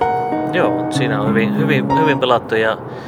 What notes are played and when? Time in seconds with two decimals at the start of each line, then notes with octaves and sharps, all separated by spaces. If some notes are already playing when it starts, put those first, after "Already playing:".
0.01 A#4 F#5
0.32 D#4
0.64 D#4
0.95 C#3
1.27 G#3
1.58 C#3
1.90 C#4 A#5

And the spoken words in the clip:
Joo, siinä on hyvin, hyvin, hyvin pelattu ja